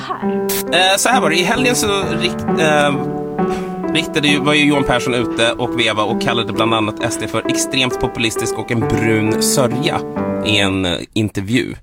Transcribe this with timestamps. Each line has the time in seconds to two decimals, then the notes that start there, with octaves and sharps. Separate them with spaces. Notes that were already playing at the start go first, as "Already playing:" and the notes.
Already playing: C3
0.22 G3
0.67 C4
1.12 G3
1.57 D3
2.02 D2
2.48 F#3
2.93 D3
3.38 F#3
3.84 E4
4.28 F#3
4.74 A4
5.19 E3
5.64 E3
6.10 G3
6.54 E3
7.00 E4
7.45 E4
7.91 G4
8.36 G4
8.81 D3
9.27 A3
9.71 D3
10.16 G2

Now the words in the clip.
här. Eh, så här var det, i helgen så rikt, eh, riktade ju, var ju Johan Persson ute och veva och kallade bland annat SD för extremt populistisk och en brun sörja i en eh, intervju.